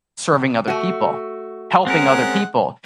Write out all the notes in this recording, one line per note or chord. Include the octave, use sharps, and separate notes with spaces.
A3 F#4
G#3 C4 C#4 A#4 F#5